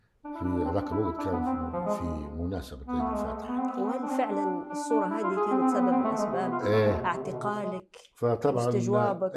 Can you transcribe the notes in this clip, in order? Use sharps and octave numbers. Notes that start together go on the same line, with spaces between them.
D4
E4
D4
D4
C4
D4
E4
E4
D4
B3
C4
F3
G#3
B3
A3
G#3
A3
B3
C4
B3
B3
C4
D4
C4
D4
D4
D4
E4
F4
G#4
C4
C4
B3
B3
C4
A3
G#3
C3
B3
F4
E4
A3
A3
C3
B2
C3
D3
B2
C3
G#3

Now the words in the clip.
في ذاك الوقت كان في- مناسبة عيد الفاتح وهل فعلا الصورة هذه كانت سبب من أسباب إيه. اعتقالك؟ فطبعا واستجوابك.